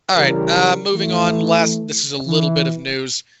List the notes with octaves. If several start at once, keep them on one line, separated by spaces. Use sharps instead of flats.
C#3 E3 G3 G4 A#4
E3 A3
E3